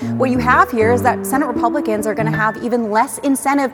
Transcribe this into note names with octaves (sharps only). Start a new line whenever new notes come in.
A#2
D#2
B4
G2
G3
D4
E4
D4
D#3
A6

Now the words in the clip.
what you have here is that Senate Republicans are going to have even less incentive